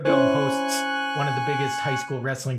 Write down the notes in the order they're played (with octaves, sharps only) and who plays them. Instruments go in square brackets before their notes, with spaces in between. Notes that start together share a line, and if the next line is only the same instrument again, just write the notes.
[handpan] C#4 E4 C5 [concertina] G#5 C#6 F#6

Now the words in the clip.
Dome hosts one of the biggest high school wrestling